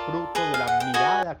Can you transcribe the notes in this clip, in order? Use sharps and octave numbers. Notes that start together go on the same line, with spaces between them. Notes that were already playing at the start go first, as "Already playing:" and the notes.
Already playing: F4 A4 A#4 D5 A5
G#4 B4 D#5
F5
F#5
G5
F#4 G#4 B4 D#5 G#5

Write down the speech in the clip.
fruto de la mirada